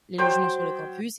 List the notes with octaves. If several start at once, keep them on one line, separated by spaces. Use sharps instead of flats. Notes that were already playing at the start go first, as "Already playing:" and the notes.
F#3 C5 G5 D6